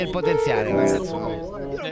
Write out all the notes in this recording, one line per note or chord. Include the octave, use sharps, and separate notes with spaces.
A4 A#4
G2 C3 E3 G3
E3
C#3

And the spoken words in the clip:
Ha del potenziale, ragazzi. Eh.